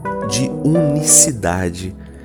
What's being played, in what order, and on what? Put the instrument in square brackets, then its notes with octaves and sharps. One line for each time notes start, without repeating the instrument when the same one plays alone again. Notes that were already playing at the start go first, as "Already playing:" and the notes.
[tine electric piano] G3 [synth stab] B4
[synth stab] C#5
[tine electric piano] B3
D#3
[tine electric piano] B3 [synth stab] D5
[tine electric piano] D#3
[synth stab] D5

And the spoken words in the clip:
de unicidade